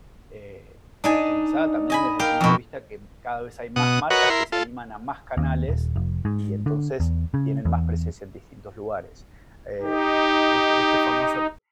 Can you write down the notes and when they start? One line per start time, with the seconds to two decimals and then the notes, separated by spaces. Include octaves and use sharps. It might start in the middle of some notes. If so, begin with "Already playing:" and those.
1.04 D4 D#4 G#5
1.90 D#5 G#5 B5
2.19 G4 A#4 F5 G5
2.41 F2 B2
3.76 B2 F#5 D#6
4.10 F#4 A#4 B4 C#5 D#5 F#5
4.30 E4 A#4 C6
4.52 F4 A4
5.37 D#2
5.68 D#1
5.96 F1
6.25 G#2
6.66 D3
7.00 E2
7.34 C#3
7.65 E2
9.81 D#4 G4